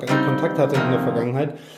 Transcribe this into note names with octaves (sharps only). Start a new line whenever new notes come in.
C#3 G3 C4 D#4
F2 C3 D#3 A#3